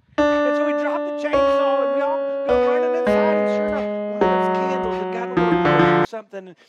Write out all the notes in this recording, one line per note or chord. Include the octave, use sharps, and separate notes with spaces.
D4
C#4
B3
G#3
F#3
F3
F3
D3
F3